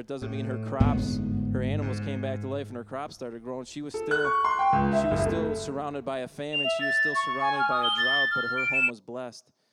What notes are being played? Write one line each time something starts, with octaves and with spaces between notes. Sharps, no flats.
A2
G1 G#2 B3
G#2
A4
F#6
C#6
C6
G5
C#2
E5
F#1
A3
F7
E5
A6
C#6
G#5
F6
D#6
G7
A6
F6
D7
E7